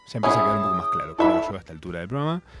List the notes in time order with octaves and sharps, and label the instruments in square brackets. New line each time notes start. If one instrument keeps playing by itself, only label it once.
[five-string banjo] C#4 E4 G#4 [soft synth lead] D#6
[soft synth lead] E4 [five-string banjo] A4 E5 B5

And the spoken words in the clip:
Ya empieza a quedar un poco más claro, creo yo, a esta altura del programa.